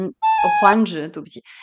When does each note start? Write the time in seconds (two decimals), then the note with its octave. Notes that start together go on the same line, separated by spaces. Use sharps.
0.23 A5
0.38 G#5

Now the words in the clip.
患者，对不起，